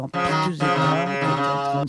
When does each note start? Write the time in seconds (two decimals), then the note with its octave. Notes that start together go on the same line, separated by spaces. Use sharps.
0.13 C#3 F3
0.29 D#3 F#3
0.60 C#3 F3
0.76 C3 D#3
0.90 C#3
1.06 C#3
1.21 C3 D#3
1.36 C#3